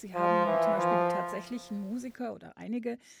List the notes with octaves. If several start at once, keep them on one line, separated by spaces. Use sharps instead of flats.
F3
E3
F3